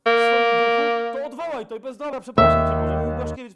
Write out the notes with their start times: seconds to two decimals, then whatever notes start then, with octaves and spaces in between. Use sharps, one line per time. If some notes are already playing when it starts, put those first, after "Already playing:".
0.06 A#3
2.38 D#2 E5